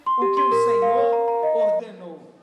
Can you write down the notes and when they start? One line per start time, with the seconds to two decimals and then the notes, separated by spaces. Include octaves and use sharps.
0.06 C6
0.22 G4
0.37 C6
0.52 A#4
0.67 A#4
0.82 F5
0.97 A#4
1.13 A#5
1.28 A#5
1.43 D#5
1.58 D#5